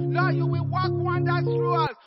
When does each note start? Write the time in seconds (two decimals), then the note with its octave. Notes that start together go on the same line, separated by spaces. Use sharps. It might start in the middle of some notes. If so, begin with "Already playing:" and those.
Already playing: C#3 F4
0.21 C#3
0.53 G#2
0.84 F4
1.16 C#3
1.47 A#4